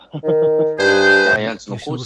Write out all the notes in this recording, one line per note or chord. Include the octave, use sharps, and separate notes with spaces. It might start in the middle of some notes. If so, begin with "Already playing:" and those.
D#3
G2 G#4 B4 C5